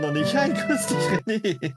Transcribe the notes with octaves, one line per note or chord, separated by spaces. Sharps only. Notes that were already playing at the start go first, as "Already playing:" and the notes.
Already playing: D5
G#2 D#3 G3 A#3
E5
D3 F3 B4